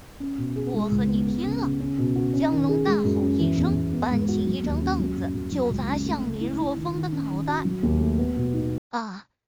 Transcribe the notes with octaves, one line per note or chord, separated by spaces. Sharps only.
C#4
B2
G#4
G#3
C#2
B3
B3
C#3
C#3
C#4
B2
F#4
C#4
D#3
G#4
G#3
F#2
C#4
E3
E2
E2
B3
G#2
F#4
F#3
D#2
C#4
F#3
F#2
F#2
F#3
C#2
C#4
A3
C#3
E4
E4
D#3
D#3
C#4
D#3
F#4
F#3
D#2
A3
B3
B2
D#4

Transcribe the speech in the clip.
我和你拼了！江龙大吼一声，搬起一张凳子就砸向林若风的脑袋。啊，